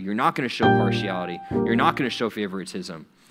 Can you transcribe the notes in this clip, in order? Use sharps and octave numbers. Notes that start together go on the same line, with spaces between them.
A#1 A#2 G3 A#3 G5 G6
A#1 A#2 G3 A#3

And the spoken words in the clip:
You're not going to show partiality, you're not going to show favoritism.